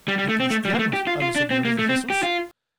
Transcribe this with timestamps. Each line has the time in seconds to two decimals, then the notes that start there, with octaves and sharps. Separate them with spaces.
0.08 G3
0.18 G3
0.29 A3
0.40 C4
0.50 A3
0.65 G3
0.74 A#3
0.79 A3
0.93 G4
1.07 F4
1.22 F4
1.36 D4
1.51 C4
1.65 A#3
1.79 A3
1.89 C4
2.10 G4
2.23 F4